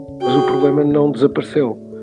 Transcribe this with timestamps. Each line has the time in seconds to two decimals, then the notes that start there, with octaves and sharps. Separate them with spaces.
0.21 F#4 G#4 G5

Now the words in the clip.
Mas o problema não desapareceu,